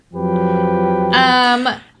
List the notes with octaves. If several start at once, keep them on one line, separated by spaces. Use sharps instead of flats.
F2 F3 F#3 G4 B4 G5